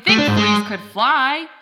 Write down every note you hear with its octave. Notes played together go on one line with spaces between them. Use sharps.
A3
D4
G#2
G#3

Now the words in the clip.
think fleas could fly.